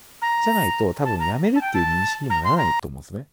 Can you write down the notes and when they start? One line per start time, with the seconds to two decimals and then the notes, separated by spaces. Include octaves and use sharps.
0.22 A#5
1.05 A5
1.20 A#5
1.55 A5
1.61 G5
1.74 A5
2.30 A#5
2.44 C6
2.57 A#5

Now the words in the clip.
じゃないと多分やめるっていう認識にもならないと思うんですね。